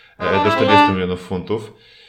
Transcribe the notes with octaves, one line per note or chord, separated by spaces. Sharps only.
G#3
D4
E4
C4
D4